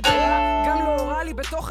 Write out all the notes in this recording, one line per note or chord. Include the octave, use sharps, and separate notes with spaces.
D4 A4 C#5 F#6